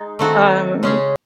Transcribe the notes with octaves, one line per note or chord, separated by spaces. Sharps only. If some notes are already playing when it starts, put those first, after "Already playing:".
Already playing: G#3 D#4
D#3 A3 C4 F#4 A4
C#3 G#3 C#4 G#4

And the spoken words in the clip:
um,